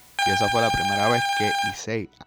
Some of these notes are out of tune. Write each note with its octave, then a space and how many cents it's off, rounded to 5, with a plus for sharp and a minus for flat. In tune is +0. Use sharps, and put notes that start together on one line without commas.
G5 +35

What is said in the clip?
Y esa fue la primera vez que Issei